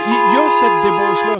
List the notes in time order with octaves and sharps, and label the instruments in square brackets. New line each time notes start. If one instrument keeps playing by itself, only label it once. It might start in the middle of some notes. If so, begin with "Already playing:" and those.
Already playing: [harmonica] F4 G#4
[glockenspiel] B5
A#5
B5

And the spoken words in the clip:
Il y a cette débauche-là.